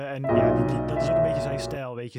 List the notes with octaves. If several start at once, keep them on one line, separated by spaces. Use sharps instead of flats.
E5
B1 A#2 D#5
E5